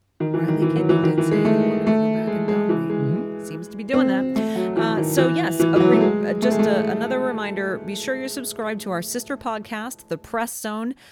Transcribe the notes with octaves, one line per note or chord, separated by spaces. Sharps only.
D#3
E3
D#3
E3
F#3
E3
D#3
E3
G#3
A3
A3
G#3
G#3
E3
G#3
C4
A3
F#3
E3
D#3
E3
E3
E3
F#3
A3
G#3
A3
G#3
A3